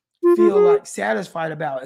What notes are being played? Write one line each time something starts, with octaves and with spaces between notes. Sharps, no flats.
F4
F4
G#4